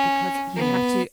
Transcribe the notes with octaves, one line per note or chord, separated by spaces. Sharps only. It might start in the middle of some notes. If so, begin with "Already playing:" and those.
Already playing: C#4
B3